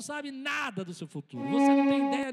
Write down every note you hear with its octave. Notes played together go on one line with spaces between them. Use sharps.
C#4